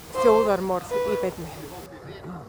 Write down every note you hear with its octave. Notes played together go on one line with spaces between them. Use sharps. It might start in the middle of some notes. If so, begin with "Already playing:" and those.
C5
B4